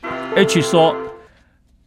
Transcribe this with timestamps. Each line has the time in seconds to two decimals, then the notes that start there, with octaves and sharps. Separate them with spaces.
0.04 C3 E3 F4
0.32 A4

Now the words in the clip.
？H 说，